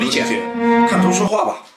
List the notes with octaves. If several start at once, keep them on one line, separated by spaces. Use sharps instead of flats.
A#3
A#3
F#3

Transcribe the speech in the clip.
理解，看图说话吧。